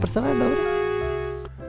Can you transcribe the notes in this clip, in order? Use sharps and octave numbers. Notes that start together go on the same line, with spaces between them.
F#4 G#4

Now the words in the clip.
personal la obra?